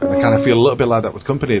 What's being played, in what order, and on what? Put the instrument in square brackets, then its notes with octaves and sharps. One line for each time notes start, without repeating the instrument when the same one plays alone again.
[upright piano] C#4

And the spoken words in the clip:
And I kind of feel a little bit like that with Kompany.